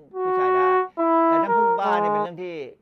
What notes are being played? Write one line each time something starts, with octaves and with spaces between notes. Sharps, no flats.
F#4
E4
A#4
G#3